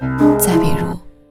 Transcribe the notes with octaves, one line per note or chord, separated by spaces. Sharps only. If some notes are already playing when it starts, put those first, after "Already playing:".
Already playing: C2
G#3 D4
F3 E4